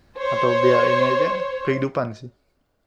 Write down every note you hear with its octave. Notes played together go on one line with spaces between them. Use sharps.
C5 C#5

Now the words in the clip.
atau biar ini aja kehidupan sih.